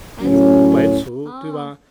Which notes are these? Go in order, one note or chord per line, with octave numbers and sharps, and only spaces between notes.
A2 F#3 C#4